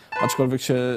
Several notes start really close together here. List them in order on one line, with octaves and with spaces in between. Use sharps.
A5 B4 C6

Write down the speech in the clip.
aczkolwiek się